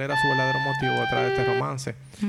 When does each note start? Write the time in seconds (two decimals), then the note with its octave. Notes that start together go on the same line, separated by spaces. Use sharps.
0.12 A5
0.83 G5
1.17 G4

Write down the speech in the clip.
era su verdadero motivo detrás de este romance.